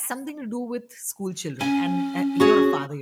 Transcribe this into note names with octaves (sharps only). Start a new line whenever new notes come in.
C#4 G#5
F#4 G#4 C#5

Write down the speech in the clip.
something to do with school children and your father